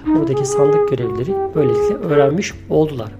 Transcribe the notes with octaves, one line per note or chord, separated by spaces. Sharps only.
D#4
E4
G#4
G4
G#4
F#4
G4
A4
G#4
A4